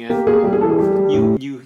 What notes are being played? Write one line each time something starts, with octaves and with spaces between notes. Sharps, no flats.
A#3 G4
A#3 G#4
G3 G4
G#4
E3 A4
G#4
G3 G4
G3
A2